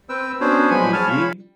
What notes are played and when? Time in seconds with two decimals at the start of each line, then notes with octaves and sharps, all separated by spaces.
0.09 C4 B4 G5 E6
0.41 B3 C#4 D4 F#4 C5 C#5
0.70 F3 F#3 G#3 G#5 B5
0.93 C#5 A5 F6
1.09 C#5 F5 B5